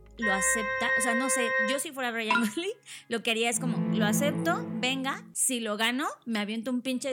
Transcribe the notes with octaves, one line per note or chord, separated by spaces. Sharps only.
C5 A#6
B5 F6
A2 E3 F3 A3